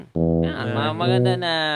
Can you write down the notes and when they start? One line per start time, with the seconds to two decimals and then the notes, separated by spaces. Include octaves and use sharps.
0.15 E2
0.58 A2
1.01 B2